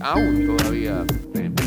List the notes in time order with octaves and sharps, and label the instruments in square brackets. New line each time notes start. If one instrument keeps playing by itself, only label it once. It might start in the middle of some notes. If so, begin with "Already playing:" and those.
[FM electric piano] A1 G#2 D4 G6 C7